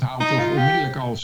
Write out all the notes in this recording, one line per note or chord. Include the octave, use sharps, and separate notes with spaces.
D#4
F4
G4